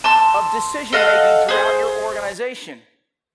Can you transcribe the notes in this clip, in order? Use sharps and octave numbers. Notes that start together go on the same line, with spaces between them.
A5 C6 E6
A4 D#5 F5 F#5
G#4 C5